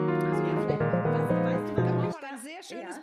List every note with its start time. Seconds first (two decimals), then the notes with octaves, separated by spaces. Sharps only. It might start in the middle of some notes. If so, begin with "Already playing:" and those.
Already playing: D#3 F#3 A#3
0.08 F4
0.32 G#4
0.57 G#3
0.69 D3
0.80 A#2 D#3
0.93 F3
1.05 D#3 B3
1.30 F3 D#4
1.54 G#3
1.78 B2 F3